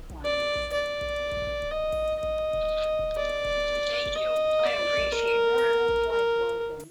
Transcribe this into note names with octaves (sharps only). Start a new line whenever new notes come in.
D5
D5
D#5
D#5
D5
D#5
D5
A#4
A#4